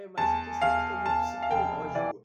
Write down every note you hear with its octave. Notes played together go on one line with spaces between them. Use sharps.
E2 A5
E2 F5
E2 A5
F5
F1 G5
E3 D5